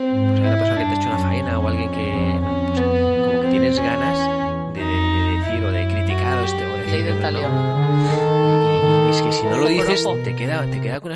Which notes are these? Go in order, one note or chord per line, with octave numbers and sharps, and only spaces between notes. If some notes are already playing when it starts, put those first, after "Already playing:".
Already playing: C4
G#2
E4
G2 D4
F#2 C#4
F2
F2
F2 C#4
B3
F2
C4
E2 C#4
E2
F2 D#4
F#2 E4
F#4
G4
G2
G4
C3 G#4
D3
D#3 A4
D#3
E3 A#4
E3 A#4
B2 A#4
C3